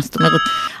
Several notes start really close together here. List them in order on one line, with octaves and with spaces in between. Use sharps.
E6 G#6 D#6